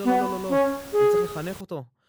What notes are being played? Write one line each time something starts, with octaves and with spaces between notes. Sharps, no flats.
B3
C#4
G#4